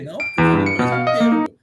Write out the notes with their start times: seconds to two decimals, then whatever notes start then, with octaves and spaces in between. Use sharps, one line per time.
0.20 D7
0.38 E2
0.53 G2
0.66 C#7
0.79 B2
0.92 F5
1.07 D#5
1.20 A#3
1.32 D#4